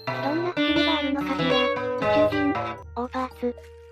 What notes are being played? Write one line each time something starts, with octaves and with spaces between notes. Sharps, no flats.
B2
D4
D4
F#3
E3
C#5
B3
G#3
G4
A2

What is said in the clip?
どんな不思議があるのかしら？宇宙人オーパーツ